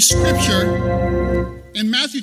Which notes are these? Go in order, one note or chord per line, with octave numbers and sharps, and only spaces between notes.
C2 F#2 A#2 F4 C5 B6